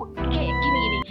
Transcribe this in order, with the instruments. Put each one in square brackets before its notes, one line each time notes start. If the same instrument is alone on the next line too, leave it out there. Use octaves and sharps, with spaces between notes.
[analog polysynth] C2 C3 E3 B3 E4
[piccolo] B5
C6